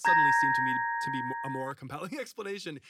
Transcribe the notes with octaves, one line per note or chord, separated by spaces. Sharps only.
A#5 G6 G#6 A#6